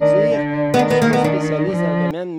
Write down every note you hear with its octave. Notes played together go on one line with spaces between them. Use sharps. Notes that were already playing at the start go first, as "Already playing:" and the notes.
Already playing: D#3 D4
D3
B3
D#3 D4
B3
A#3
B3
D4
F3